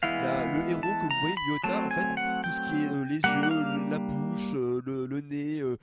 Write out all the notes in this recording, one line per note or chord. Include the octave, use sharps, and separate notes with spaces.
E3 G#3 B3 E4 F5
A5
A#5
B5
F#3 A3 C4 A5
G#5
F#5
G5
G3 A#3 D4 F#5
F#5
F5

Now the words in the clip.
la, le héros que vous voyez Yota, en fait, tout ce qui est euh, les yeux, le- la bouche, euh, le, le nez, euh,